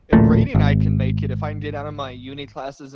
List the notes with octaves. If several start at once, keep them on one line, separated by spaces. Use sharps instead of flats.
D1 A1 A#2 A3
G#1